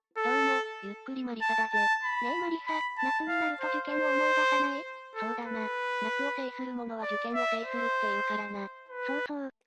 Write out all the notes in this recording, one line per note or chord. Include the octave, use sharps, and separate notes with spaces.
A4
A5
A5
B5
B5
A5
F5
C5
C5
A4
B4
D5
E5
C5
B4